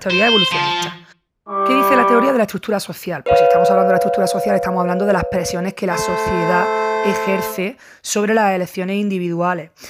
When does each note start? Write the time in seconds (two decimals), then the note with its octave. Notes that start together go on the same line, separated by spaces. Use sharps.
0.11 C5
0.52 F3
1.48 G3 E4 C#6 D6
3.26 B4 C#5 F5
5.90 A3 C5